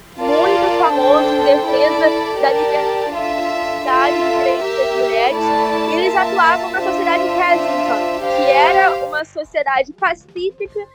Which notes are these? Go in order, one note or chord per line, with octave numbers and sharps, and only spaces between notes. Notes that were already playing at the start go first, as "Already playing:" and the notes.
F4 A#4 D5 F5 A5
D4 A4 C5 G5
E4 A4 D5
G4 A#4 D5 A5
D4 F4 A4 E5
F4 A4 E5
G4 A#4 E5
A3 E4 A4 D5 A5
A#3 F4 A#4 E5 A5
D4 F4 C5 E5
D4 F4 C5 E5
G4 C5 F5